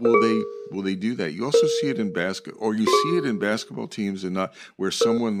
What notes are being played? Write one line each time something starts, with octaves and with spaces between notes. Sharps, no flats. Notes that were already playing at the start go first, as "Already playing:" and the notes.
A#4
G#4
A#4
F#4
G#4
A#4